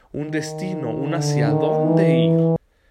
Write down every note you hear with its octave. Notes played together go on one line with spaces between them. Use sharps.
D#3
D3
D#3
E3